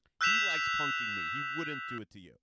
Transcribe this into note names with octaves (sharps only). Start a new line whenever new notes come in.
E6 F#6 G6 B6 E7 F7